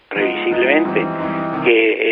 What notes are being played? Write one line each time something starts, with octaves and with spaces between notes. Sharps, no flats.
F3 G#3 B3 D#4
F3 G#3 B3 D#4
E3 G3 C4 D#4
E3 G3 C4 D#4
C3 D#3